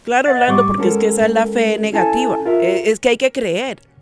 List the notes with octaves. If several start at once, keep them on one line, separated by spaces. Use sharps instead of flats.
D#5 F#5 A6
G#2 G3 C#6 D6
G#3 C#4 F#4 A4 A#4
C#4 E4 A4 G#5 A5
F4 A#4 E5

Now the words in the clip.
Claro, Orlando, porque es que esa es la fe negativa. Eh, Es que hay que creer,